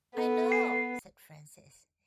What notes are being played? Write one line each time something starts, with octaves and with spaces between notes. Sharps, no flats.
B3 A4
C7